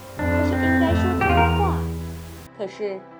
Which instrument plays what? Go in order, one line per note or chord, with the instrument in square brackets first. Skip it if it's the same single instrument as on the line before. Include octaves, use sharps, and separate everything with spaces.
[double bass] F2 [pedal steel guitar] D4
[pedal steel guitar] C4
[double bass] F2 [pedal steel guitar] A3
[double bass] E2 [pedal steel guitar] G4
[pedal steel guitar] F4
A#4